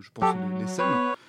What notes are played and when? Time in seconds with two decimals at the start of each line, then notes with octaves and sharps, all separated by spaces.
0.21 F#3 G4 A4
0.79 C4 B4 C#5
0.93 B3